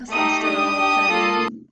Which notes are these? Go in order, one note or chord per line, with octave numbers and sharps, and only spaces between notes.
A3 D#4 G4 D#6
D4 G4 D#6
D4 G4
A#3 F4 A4